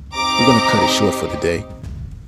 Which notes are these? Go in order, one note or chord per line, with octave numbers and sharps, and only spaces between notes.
C4 D#4 G4 A#5 D6